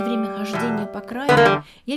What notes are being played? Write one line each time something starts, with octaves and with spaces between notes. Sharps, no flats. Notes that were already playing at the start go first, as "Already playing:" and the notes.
Already playing: G3
E2 B2
E2 D3 B3
A#3
G3